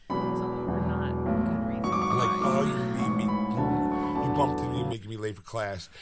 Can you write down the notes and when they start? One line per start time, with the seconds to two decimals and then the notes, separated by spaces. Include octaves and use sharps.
0.10 E1 E2 B2 F#3 B5
0.68 E1 E2 B2 F#3
1.26 B1 A2 E3
1.83 G#1 G#2 F#3 C#6
1.92 D6
2.01 C#6
2.10 D6
2.19 C#6
2.41 B1 A2 F#3 D6
2.99 A1 G#2 E3 C#6
3.28 B5
3.57 D2 D3 F#3 A5
3.92 C#6
4.03 B5
4.15 E2 D3 F#3 A5
4.76 C#3 F#3